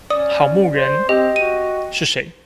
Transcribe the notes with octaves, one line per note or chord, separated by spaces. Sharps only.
C#4 D5 D#6
C5
C4 G4 D#5 G5
F#4 D#7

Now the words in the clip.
好牧人是谁？